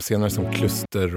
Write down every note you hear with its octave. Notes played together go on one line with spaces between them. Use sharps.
A2 F#3 A3 C#4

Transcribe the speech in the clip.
senare som kluster